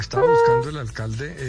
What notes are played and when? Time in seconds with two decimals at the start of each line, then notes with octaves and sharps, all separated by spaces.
0.17 G4
0.22 B4
0.27 A#4